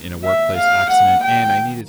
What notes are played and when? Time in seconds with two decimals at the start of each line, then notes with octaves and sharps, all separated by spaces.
0.24 E5
0.57 F5
0.90 F#5
1.23 G5